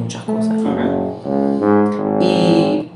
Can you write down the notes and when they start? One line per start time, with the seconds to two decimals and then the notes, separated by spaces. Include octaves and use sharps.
0.28 A3
0.65 F#1
1.25 C#2
1.61 G#2
1.98 G#1